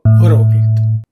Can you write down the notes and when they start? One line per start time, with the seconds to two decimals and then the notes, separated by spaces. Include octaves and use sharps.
0.05 A2